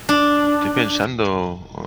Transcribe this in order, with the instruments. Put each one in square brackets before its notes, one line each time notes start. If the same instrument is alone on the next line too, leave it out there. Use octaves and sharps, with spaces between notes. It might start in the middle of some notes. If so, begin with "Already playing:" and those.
[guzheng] D4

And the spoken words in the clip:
Estoy pensando